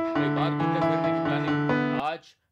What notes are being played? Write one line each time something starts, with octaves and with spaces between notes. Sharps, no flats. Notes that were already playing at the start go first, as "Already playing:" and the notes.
Already playing: E4
D3
D3
E3
E4
E4
D3
D3
B3